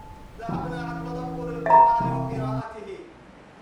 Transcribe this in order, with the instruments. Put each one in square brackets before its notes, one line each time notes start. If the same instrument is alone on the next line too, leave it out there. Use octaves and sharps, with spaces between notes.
[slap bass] C#3 E3
[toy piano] E5 A#5
[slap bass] C3 E3
C3